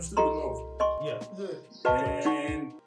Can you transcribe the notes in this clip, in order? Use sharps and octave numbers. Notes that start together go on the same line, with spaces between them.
F4 G4 A4 D#5 A#5 C6
D#5 G#5 C6 C#6
F#4 B4 D#5 F5 A5 C#6
D4 D#4 F#5 C#6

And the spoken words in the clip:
estúdio novo. Yeah. Yeah. And